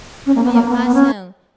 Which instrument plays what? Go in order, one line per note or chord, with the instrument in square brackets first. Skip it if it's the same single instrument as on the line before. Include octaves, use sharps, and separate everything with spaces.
[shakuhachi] C#4
A#3
B3
A#3
B3
B3
C#4